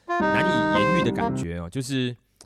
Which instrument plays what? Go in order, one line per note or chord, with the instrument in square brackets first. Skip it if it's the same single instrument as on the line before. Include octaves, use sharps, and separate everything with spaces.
[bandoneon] F4
[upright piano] C2 [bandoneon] D#4
[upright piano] D#3
[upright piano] C2 [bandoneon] C5
[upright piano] C2
[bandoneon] A#3
[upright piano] C3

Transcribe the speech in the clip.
难以言喻的感觉哦，就是